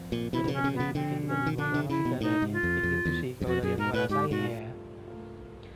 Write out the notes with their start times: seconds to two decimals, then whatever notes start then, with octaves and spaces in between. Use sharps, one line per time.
0.12 A#2
0.33 B2 E4
0.44 C3
0.48 C#3
0.53 C#4
0.64 C#3
0.75 C#3 B3
0.95 D3 C4
1.27 C#4
1.46 D#3
1.58 D3 D4
1.74 D3
1.89 C#3 E4
2.05 B2
2.21 A2 D#4
2.42 G#2
2.53 F4
2.63 F2
2.83 F2
3.05 E2
3.41 F#2
3.47 F2 F#4
3.63 F#2 G#4
3.78 G#2 A#4
3.93 A2 B4
4.09 G#2 G4
4.31 G#2 F#4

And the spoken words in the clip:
Benar-benar itu bikin kita bingung banget sih keadaannya. Kayak gitu sih kalau dari yang gue rasain ya.